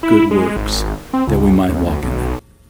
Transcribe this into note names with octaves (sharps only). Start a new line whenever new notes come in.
E4
G#3
G#1
C4
C#2
D#2
D2
B1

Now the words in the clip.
good works that we might walk in them.